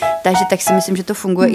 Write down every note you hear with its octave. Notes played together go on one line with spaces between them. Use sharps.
E5 G#5
F#5 A#5
E5 G#5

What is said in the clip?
Takže tak si myslím, že to funguje mm.